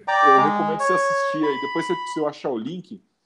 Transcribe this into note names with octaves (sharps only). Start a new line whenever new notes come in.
D5 G5 A#5 D6
G#3
C#5
B5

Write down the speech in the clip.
eu recomendo você assistir aí. Depois, se, se eu achar o link,